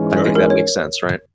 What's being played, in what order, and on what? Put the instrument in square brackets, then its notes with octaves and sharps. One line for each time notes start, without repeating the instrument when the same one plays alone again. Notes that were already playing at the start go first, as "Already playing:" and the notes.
Already playing: [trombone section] G#2 E3 G#3 C#4
[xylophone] A#4
C#5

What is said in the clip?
I All think right. that makes sense, right?